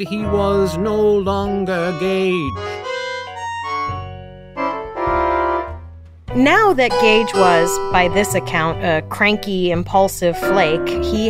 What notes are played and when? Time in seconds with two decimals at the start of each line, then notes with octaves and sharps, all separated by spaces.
0.18 D#3
1.76 F#4 D5
2.31 C#6
2.56 F#3 G#3 G#4
2.83 B4 C5
3.36 A#5
3.64 D3 C#6
4.57 C#4 E4 C5 D5 A5 C6
4.72 A4
4.95 E4 F4 G4 A#4 C5 D5
6.90 B4 G#5
7.34 G4 B4 E5
10.42 F2 D#3 D5 F6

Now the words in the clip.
he was no longer Gage. Now that Gage was, by this account, a cranky, impulsive flake, he